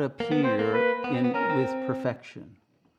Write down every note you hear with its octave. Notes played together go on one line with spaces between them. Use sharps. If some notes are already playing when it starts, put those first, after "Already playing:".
A#3
B3
C4 C5
A#3
B4
B3
C4
B3
C#4 A#4
C4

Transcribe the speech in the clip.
appear in, with perfection.